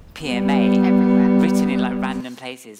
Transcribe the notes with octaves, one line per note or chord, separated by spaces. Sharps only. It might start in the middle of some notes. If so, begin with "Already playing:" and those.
G3 B3